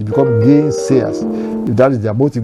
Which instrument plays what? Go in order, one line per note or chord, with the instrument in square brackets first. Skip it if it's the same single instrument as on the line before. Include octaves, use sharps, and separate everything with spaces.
[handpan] A#4
C4
A#4
G4
C#5
D#4
F4
A3
A4
A3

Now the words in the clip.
They become gainsayers. If that is their motive.